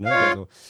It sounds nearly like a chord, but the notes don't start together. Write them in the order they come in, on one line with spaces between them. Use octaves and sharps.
F5 C#5 F4